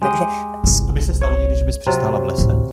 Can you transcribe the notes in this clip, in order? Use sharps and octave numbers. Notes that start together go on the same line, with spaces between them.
G#3 G4 D#5
G1 C2
C#5
C3 F#3 F4
A1 D2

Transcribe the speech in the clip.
Takže... To by se stalo někdy, že bys přistála v lese?